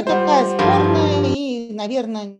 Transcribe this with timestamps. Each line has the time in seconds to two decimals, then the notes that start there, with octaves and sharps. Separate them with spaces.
0.07 G3 F4 C5 F#5
0.59 G2 F3 A#4 F5 B5 C6
0.81 D5